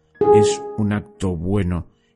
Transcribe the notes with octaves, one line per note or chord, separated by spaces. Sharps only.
G#4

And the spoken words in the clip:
es un acto bueno,